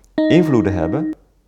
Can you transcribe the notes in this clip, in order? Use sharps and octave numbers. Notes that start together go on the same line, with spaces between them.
D#4